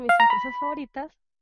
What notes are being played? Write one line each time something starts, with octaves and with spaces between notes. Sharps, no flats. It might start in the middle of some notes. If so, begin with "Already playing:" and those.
F5
A#5
B5